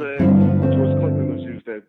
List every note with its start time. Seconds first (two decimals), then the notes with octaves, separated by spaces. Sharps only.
0.19 G2 D3 F3 C4 E4
0.40 B3 D4
0.62 A3 C4